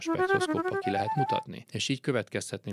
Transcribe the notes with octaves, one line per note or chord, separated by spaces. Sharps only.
E4
F#4
G4
F#4
D#4
E4
F#4
G4
F#5
G5
A5
G5
A5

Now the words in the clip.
spektroszkóppal ki lehet mutatni. És így következtetni